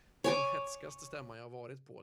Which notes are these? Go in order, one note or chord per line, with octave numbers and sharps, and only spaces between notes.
C#5 G#5 D6